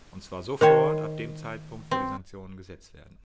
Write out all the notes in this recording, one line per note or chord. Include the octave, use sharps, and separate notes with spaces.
D#3 A#4 C5 C#5 G5
C4